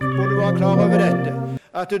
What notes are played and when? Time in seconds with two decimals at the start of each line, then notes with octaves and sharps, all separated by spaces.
0.01 C3 D5
0.12 C#5
0.23 D5
0.37 F3
0.72 A#3 D5
1.08 C3